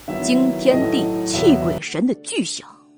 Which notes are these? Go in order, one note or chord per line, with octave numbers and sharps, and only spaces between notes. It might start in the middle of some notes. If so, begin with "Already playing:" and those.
D#3 F#3 B3 E4 E5
A2 F#3 A3 D#5
E2 B2 F#3 B3 E5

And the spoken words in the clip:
惊天地泣鬼神的巨响，